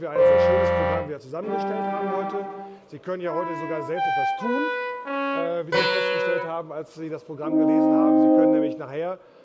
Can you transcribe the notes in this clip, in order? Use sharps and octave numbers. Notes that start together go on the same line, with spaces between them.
F2 G3 C5
G3 G4
E4
G5
B4
C#4
F#3 B4
C4 D#4